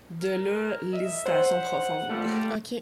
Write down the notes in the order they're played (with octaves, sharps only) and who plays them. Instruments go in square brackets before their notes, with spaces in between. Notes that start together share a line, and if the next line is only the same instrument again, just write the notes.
[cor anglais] A#4
[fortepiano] D#5 [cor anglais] E5
[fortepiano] C5 [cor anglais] F#5
[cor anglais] G3 [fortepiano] A3 F4 A4